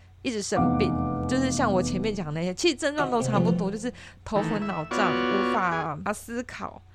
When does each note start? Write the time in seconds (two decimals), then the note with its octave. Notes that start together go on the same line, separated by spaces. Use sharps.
0.56 F1 E2 F5 F#5 D6
2.98 D#4 F#4 D#5 E5
3.20 C3
3.33 C2 D3 F3 A3
3.48 E3
4.36 D#3 E3 A3
4.62 E5
4.91 B3 F4 F#4 C#5 D5
5.72 G#4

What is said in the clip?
一直生病，就是像我前面讲那些，其实症状都差不多，就是头昏脑胀、无法思考，